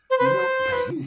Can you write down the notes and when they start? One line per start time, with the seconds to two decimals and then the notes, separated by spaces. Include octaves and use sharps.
0.10 C5
0.18 B4
0.25 C5
0.72 B4